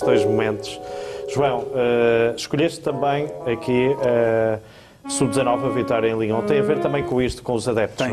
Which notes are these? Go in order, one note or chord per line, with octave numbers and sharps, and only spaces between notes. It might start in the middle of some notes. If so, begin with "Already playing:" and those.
D#4 G4 G#4 B4 C#5 F#5
G2
F2
E3
D#4
A2
C#4
G#3
F4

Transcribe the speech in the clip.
dois momentos. João, uh, escolheste também aqui... Uh, Sub-19, a vitória em Lyon, tem a ver também com isto, com os adeptos, tem,